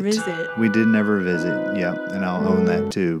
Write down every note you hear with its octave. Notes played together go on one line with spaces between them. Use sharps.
E3 F#6 G6 F7
B4 D6
C4 D#4 F4
F#2 D3 G#3 A4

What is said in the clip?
visit. We did never visit. Yeah, and I'll own that too.